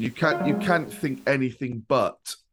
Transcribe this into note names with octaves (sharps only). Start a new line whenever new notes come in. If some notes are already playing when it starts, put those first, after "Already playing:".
D3
F4
F#3
G#3